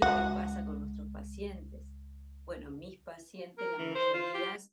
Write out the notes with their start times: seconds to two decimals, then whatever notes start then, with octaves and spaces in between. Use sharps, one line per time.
0.02 C#2 G#3 F#4
3.58 A#4
3.79 E3
3.95 C5
4.14 F4
4.34 G4